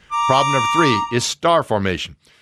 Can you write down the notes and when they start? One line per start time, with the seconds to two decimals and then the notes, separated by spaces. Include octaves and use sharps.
0.12 A#5 D6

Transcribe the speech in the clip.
Problem number three is star formation.